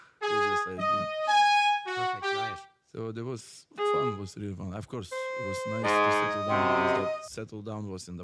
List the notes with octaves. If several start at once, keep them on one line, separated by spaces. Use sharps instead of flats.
G#4
D#5
G#5
F#4
G4
G#4
C5
G#2 D#5
F#2 C3